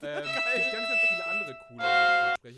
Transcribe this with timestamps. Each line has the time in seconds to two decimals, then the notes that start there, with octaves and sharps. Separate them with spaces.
0.23 E5 E6
1.80 F#4 C5 F5